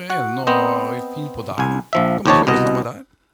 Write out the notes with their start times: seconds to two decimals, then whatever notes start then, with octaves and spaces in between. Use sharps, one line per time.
0.10 F#4 F#5
0.47 B3 C4 C5 D#5
1.58 C2 G#5
1.93 A#1 F3 E5
2.26 D#2 F3 G4 C#5 D#5 A5
2.47 C2 B2 D#5